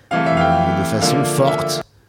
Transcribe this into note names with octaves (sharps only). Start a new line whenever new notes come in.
C3 E3 A3 F5
E5
F5
G5
D3 F3 A#3 F5
E5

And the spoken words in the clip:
euh, de façon forte,